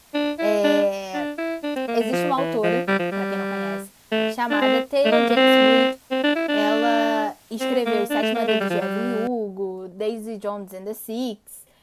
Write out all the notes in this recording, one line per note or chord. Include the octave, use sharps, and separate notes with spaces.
D4
E4
D4
D4
E4
D4
C4
A#3
A3
F3
E3
F3
G3
F3
G3
A3
D4
C4
A3
A#3
A#3
C4
C4
D4
E4
D4
C4
A#3
D4
A3
A#3
A3
G3
F3
G3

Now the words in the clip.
É... Existe uma autora, para quem não conhece, chamada Taylor Jenks Reid. Ela escreveu Os Sete Maridos de Evelyn Hugo, Daisy Jones and the Six,